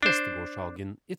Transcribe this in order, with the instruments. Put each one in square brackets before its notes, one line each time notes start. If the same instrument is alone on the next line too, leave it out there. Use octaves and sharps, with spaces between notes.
[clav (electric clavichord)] D4 C5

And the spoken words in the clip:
prestegårdshagen i